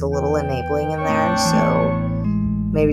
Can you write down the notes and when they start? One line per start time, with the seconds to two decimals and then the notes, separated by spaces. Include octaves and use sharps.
0.13 B4 G5
1.00 C4 D4 C#5 C#6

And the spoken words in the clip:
a little enabling in there, so maybe